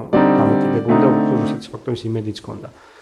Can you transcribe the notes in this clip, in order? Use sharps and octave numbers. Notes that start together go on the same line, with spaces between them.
D3 G3 C4 D#4 D5
D3 A3 C4 D#4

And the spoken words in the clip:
დამოკიდებული და რუსეთის ფაქტორის იმედიც ჰქონდა